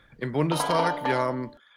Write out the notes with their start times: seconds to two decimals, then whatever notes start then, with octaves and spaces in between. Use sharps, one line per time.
0.52 D#4
0.60 E4
0.69 D#4
0.79 D4
1.05 D4